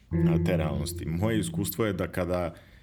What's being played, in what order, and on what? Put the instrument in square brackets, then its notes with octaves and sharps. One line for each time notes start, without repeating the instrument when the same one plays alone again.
[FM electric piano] F2 E3 F3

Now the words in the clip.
te realnosti. Moje iskustvo je da kada